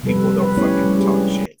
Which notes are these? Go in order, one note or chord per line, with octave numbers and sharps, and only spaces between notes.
C3 F3 G3 A4 B4
G3 B4
A3 B3 C#4 E4 G4 C#5
G3
G#3 D4 G#4